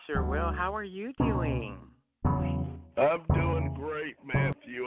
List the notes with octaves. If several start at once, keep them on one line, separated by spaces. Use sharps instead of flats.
D2 D3 G3
C#2 B2 A#3 C#4
E2 C#3 F#3 B3
E2 C#3 E3 A#3
C#3 F#3